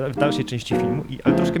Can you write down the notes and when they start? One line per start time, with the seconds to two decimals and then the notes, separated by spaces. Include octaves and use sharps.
0.15 D#3 G3 A#3 D#4
0.71 E2 B2 F#3 A#3
1.26 E2 C#3 F3 A3